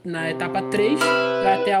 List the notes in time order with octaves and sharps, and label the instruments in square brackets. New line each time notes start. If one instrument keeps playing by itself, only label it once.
[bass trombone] C3
[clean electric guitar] E4 [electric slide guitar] B4 [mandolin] F6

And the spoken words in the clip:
na etapa 3, vai até a